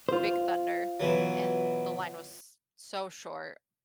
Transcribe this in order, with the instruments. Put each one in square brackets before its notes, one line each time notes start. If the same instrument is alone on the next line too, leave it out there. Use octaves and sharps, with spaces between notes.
[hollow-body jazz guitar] F4 C5
[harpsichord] B2 E3 F#3